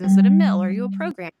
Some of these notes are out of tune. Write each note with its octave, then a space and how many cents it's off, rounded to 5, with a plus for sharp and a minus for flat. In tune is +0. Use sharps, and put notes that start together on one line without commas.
G3 -15